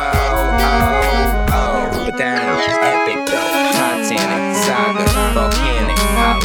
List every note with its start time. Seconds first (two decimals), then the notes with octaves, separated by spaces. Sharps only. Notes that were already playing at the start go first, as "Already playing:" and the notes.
Already playing: F#5
0.11 G#4
0.31 E4
0.51 A#3
0.71 A#3
0.92 G#4
1.12 A#3
1.32 G#3
1.52 G#3
1.72 B3
1.93 B3
2.12 B3
2.33 G#4
2.47 C#5
2.53 E4
2.58 D#5
2.70 G#4 E5
2.81 F#5
2.93 E4 G#5
3.14 C#4
3.34 E4
3.54 C#4
3.74 E4
3.94 C#4
4.14 E4
4.34 C#4
4.54 G#3 B5
4.75 G#3 C#6
4.94 G#3 D#6
5.05 D#6
5.15 G#3 E6
5.35 G#3 E6
5.56 D#4
5.62 D#6
5.75 D#4
5.89 C#6
5.95 G#3
6.15 A#3 C#6